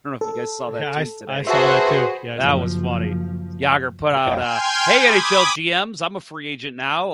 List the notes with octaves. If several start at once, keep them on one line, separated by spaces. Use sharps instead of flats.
A4
F#4 G#4 B4 C5 E5 A5
F#1 F3
G5 G#5 C6 F6 G6 G#6
B5 D6 D#6 G#6